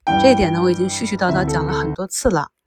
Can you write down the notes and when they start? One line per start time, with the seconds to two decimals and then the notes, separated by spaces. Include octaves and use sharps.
0.07 G2 E3 G5
1.28 D2 C3 E3 E5
1.48 A4
1.68 A4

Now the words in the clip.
这一点呢，我已经絮絮叨叨讲了很多次了，